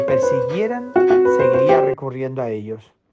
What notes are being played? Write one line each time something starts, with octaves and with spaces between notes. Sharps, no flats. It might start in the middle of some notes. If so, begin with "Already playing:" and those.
Already playing: C#5
C5
B4
F#4
F#4
B4
C5
C5
G4